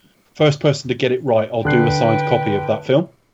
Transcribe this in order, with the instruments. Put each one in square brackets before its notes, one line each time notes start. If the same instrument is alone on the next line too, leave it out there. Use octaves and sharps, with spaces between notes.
[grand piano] D3 F#6 C7 [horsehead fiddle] B4 G5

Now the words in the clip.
First person to get it right, I'll do a signed copy of that film.